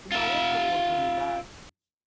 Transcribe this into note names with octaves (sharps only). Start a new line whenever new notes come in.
F4 E5